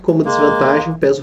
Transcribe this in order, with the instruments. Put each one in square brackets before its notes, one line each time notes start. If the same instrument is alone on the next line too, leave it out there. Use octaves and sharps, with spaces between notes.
[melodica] G#3 A#3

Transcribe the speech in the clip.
como desvantagem, pesa